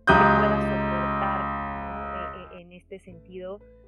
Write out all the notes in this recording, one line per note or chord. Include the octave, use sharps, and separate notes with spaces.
C#2 G4 A#5 D#6 F#6 G6